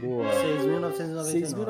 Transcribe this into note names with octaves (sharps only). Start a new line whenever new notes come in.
C#4 C5 C#5
G4